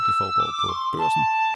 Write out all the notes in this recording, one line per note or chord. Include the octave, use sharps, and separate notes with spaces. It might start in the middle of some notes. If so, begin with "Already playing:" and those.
Already playing: E6
D6
C6
A5